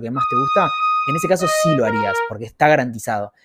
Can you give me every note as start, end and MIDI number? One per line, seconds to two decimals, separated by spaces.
0.17 0.77 87
0.80 1.26 87
1.41 1.76 75
1.85 2.25 70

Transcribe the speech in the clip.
que más te gusta. En ese caso sí lo harías, porque está garantizado.